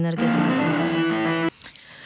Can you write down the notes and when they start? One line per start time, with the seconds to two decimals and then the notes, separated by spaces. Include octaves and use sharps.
0.18 E2 A#3
0.33 D3 F3
0.48 A2 C4
0.59 D4
0.64 E3
0.69 D4
0.79 F2 E4
0.95 E3
1.10 A2
1.25 E3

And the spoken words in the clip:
energeticky.